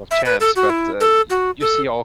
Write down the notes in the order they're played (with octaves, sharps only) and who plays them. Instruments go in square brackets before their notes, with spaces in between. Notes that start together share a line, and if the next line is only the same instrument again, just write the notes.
[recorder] E5
B4
A4
F#4
E4
A4
F#4
A4